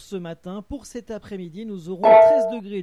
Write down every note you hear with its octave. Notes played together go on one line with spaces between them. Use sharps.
A#4 E5 A5